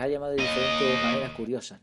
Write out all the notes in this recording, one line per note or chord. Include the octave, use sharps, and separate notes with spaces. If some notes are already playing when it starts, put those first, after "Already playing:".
D#2 D#5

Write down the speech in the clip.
ha llamado de diferentes maneras curiosas.